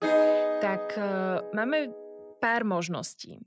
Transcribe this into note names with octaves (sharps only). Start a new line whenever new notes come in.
B3 D#4 G#4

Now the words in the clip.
tak uh, máme pár možností.